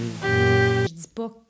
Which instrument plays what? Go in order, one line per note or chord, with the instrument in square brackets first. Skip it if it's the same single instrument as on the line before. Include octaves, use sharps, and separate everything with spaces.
[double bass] F#2 A#2 [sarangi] G4